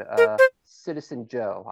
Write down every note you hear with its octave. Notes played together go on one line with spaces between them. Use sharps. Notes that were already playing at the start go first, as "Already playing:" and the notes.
A#4
C5